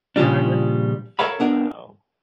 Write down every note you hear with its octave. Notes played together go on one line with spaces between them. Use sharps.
A#2 C#3 F3 G3 D4
A4 A#4 C#5 E5 F5 B5
B3 D4 A#4